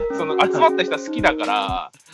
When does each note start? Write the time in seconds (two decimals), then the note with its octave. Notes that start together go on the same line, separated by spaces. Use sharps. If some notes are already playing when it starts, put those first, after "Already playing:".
Already playing: A#4
0.10 C#4
0.30 F#4
0.50 G#4
0.69 C#4
0.88 C5
1.07 D#4
1.27 A#4
1.47 C4